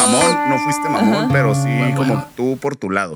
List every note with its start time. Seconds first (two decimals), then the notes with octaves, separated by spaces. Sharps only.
0.21 D4
1.30 C#3